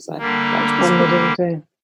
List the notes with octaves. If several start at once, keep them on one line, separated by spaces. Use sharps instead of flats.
D3 G3 A#3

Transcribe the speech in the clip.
sein. Leicht ist Unbedingt, gut.